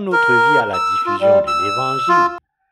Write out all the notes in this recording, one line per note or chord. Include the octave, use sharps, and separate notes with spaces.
A#4
E6
F4
G3
E6
F4